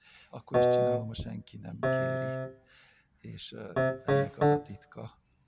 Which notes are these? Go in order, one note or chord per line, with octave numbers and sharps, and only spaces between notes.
B2
C3
C3
C#3
D3